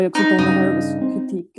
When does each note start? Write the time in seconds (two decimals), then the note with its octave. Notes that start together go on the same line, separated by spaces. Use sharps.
0.15 D#4
0.39 G2 C#3 D#4
1.01 C4